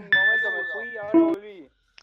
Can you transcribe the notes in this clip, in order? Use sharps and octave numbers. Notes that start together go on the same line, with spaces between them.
A6
E4